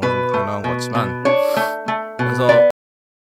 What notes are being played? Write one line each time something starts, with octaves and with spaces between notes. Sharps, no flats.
B2 B4
A3
B2
B2
D4 C#5
A3
A3
B2
B3 D5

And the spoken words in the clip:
어느 정도 당연한 것 같지만. 그래서,